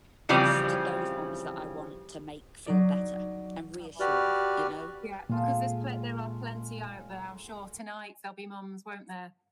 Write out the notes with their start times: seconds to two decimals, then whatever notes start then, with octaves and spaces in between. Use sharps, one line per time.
0.29 C#3 E3 F3 G3 C4
2.66 F#3 D#4 D5
4.00 F#4 G4 B4 D5 F6
5.29 A#2 G#3 F4 A4